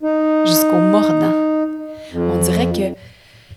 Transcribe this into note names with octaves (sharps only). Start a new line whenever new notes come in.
D#4
F2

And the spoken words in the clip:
jusqu'au mordant. On dirait que